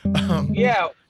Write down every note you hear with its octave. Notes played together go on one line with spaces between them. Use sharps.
F2 G3
D3
G#3
G3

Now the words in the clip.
um, yeah